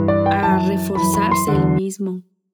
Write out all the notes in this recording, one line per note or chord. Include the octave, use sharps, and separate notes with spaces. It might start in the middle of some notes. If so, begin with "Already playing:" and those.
Already playing: G2 E3
D5
G5
F#2 E3 A5
F#2 E3 B5
B5
C6
E2 D3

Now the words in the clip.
a reforzarse él mismo.